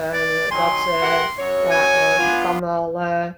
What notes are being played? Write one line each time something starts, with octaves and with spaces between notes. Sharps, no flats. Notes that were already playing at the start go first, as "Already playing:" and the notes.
D5
D#3 F#3 G#5 C6
G4 A#4 F#5
F#2 F#3 C#5
G#5
B3 D4 F4